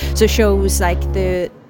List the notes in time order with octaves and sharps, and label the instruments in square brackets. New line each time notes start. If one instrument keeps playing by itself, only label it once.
[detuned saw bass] C#2